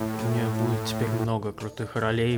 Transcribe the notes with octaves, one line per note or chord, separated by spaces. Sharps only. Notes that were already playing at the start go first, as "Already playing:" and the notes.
Already playing: A2